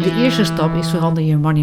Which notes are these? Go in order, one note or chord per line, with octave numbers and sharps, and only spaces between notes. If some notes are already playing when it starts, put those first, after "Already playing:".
E3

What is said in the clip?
de eerste stap is verander je money